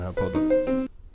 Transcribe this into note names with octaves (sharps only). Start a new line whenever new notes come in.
B4
D#4
C5
C4